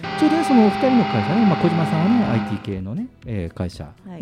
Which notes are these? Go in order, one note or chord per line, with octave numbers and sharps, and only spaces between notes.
G#2 G4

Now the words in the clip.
ちょうどね、そのお二人の会社ね、まあ、小島さんはね、IT 系のね、えー会社、はい。